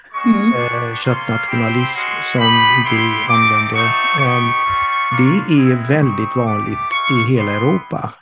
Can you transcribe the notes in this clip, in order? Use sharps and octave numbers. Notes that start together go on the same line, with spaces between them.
G#3 C#4 F#4 C#6
B3 D4 G4
A#3 C#4 F4 C6
C4 E4 G4
G#3 C#4 F#4
B3 D#4 G4 B5
B3 E4 G4 C6
A3 C4 D#4 D6
A3 C4 D#4 F#4 C#6
B3 D#4 G4 C#6
G3 C4 F4
A#3 D4 F4
G#3 C4 E4
C4 D#4 G4 C#6
A3 D4 G4 D6
G#3 C4 F4 C#6
B3 E4 G4 C6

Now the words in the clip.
mm. eh, köttnationalism som du använde. Eh, det är väldigt vanligt i hela Europa.